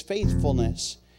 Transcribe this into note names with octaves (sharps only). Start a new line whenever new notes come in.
D#1 F2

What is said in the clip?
faithfulness